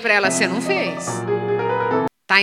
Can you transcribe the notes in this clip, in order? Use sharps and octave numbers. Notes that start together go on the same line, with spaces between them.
C3 F3 G#3 E5
D#5
D5
D5
D5
A#2 F#3 A#3 D5
G#4
G#4
A#4
B4
A#4
C3 E3 A4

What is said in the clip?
para ela: você não fez? Está